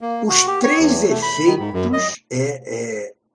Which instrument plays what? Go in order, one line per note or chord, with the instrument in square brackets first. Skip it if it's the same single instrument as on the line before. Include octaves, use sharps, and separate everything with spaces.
[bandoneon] A#3
F#4
G4
C#5
E2
A3
B5
D#3
G#2
F#2
D#5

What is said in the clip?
os três efeitos é, é,